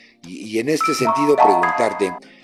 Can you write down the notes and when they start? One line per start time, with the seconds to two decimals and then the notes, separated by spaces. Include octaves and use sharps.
0.81 E6 D7
1.05 E5 A#5 C#6
1.38 D#5 F5 F#5 A5 A#5 C#6
1.63 B5 D#6 G#6 C7